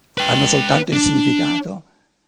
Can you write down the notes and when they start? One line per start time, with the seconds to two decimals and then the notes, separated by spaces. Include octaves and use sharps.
0.18 B4 G5
0.93 D4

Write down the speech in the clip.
hanno soltanto il significato